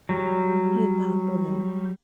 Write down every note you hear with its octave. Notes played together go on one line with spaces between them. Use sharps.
F#3 G3